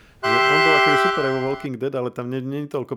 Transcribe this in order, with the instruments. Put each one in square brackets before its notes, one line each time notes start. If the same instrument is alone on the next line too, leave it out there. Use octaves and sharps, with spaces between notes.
[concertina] G4 E5 C6 F#6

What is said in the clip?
Že on bol akože super aj vo Walking Dead, ale tam nie, nie je toľko